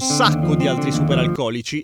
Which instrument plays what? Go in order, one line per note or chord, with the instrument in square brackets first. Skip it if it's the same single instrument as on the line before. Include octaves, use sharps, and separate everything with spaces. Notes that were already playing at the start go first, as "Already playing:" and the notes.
Already playing: [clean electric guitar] C4
D3
D#2
F3
C4
D3
D#2
F3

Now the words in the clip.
sacco di altri superalcolici.